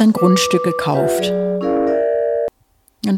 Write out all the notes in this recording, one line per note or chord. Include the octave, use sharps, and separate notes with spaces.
B4 D6
F4 G4 B4 E5 F#5
F#3 G#4 D5
C#4 E4 G#4 A#4 D5 F5
A#4 D5 E5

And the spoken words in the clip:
ein Grundstück gekauft. Ein